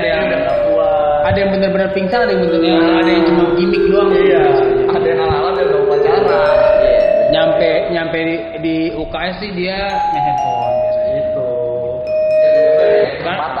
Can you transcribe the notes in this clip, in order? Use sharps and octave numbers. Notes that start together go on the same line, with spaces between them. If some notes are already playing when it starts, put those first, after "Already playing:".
Already playing: D#5
D5
C#5
B4
F#4
E4
E4
F4
F4
G#4
G4
G4
G#4
A4
D5
D#5
E5
E5
E5
G#5
F#5
F5
D#5
D#5
D#5
A#4
G#4